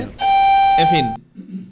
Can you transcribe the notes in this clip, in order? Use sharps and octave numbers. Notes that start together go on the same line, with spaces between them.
G5